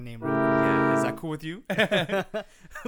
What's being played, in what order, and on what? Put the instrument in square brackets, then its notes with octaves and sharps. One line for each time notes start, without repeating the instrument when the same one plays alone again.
[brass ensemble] C#3 A3 E4 G4 A#4